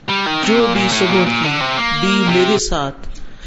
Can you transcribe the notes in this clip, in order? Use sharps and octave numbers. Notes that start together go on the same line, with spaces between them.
G3
D#3
C3
A#2
A#2
A2
A#2
A#2
D3
C3
A#3
C3